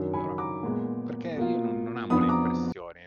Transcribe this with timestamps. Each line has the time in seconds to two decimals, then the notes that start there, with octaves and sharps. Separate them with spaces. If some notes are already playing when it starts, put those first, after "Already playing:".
Already playing: F#2 D#3 F#3 D4
0.13 G#5 B5
0.38 A#5 D6
0.63 A#2 G#3 B3
1.37 B2 A#3 F4
2.10 F2 F3 B3 D4 B5 D#6
2.21 D#6
2.29 A#5 D6